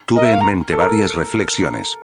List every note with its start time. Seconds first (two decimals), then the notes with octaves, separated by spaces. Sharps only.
0.16 A#4 D#5
0.24 E5
0.32 F5
0.40 A#5
0.73 A4
0.81 A#4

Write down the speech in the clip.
tuve en mente varias reflexiones.